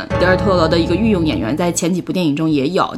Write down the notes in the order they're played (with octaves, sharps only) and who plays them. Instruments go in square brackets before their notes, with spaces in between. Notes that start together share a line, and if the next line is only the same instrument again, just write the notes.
[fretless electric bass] D1 [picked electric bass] A#1 [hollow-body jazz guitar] G2 D#3 [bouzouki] A3 C#4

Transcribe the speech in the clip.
德尔托罗的一个御用演员，在前几部电影中也有。